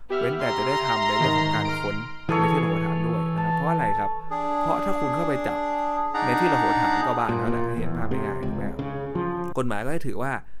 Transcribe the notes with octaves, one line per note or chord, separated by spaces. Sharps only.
B3 G4 E5 F6
A#5 C6
G#2 D#3
F6 D7
E3 G#4 A4 C#5
A5
D4 G#4
D4 D#4 G#4 D5 F#5 A#5
A#2
A#2
E2
C3
C#2
C#3
F3